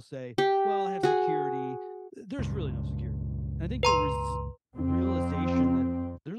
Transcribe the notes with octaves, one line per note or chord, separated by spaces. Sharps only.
G4
F#4 G#4
C#2 G2 A#2
B4 A#5 C6
F2 C4